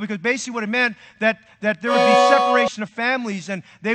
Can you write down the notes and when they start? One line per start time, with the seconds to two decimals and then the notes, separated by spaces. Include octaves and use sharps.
1.87 B3 C#5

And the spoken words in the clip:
because basically what it meant that, that there would be separation of families and they